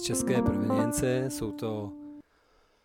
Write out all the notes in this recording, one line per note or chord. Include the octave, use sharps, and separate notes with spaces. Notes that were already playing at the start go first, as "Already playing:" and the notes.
Already playing: F4
C4
A#3
G3
A#3
D4
C4
D4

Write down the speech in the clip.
české provenience, jsou to